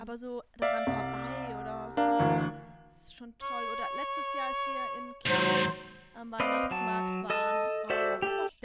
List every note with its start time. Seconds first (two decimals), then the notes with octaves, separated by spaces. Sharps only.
0.62 D5 E5 F5
0.87 C2
1.97 A#3 D4
2.19 D2 E3
3.42 C#5
5.26 D#2 G#2 F#3 C5
6.40 C4 B4 D5 D#5 F5
6.71 F#3 A5
7.30 A4 D#5 A5
7.90 F#4 A4 C5 D5 E5
8.22 G4 A4